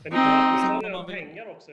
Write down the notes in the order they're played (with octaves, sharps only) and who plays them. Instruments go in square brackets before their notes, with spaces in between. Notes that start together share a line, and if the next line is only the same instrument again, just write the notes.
[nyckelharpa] C4 D#4